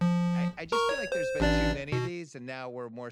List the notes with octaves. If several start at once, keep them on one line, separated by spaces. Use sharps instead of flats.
F3
A#4 A#5 C#6
C#5
C5
A1 D4 D5
B2